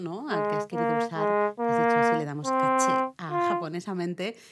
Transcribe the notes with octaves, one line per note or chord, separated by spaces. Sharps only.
G#3
A#3
G#3
A#3
C4
F4